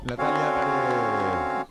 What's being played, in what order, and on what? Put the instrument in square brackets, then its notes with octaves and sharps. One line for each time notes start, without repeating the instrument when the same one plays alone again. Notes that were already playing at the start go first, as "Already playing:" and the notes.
[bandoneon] D3 C4 C#4 F#4 C#5 F5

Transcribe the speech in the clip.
Natalia Álvarez